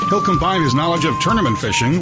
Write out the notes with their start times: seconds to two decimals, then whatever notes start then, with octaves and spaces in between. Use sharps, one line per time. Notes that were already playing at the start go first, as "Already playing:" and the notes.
Already playing: D6
0.44 D6
0.54 C6
1.69 A#5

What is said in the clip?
He'll combine his knowledge of tournament fishing